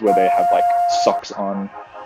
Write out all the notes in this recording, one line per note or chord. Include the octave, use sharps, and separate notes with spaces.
F5